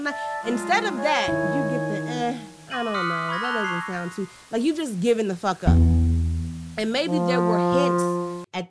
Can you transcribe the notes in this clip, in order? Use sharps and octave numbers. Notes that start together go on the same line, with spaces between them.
D5 E5 A5
F#3 G#3 F4
C#5 G#5
D#3 E4
C6 D6 A#6 D#7 F#7
C6 D#6 F6 F#6 B6 C#7
B5 C#6 G#6 A#6
A5 E6 F#6 F7 G7
C#6 C7
E2
F3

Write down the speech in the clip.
nice. Instead of that, you get the, eh, I don't know, that doesn't sound too, like you've just giving the fuck up. And maybe there were hints at